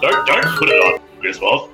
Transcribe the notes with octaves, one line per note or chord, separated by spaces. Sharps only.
A#5 D#6 F#6 G6
B5 C7 E7
F#6
G#4 F6
G#4 A#4 D#5
A#6 C7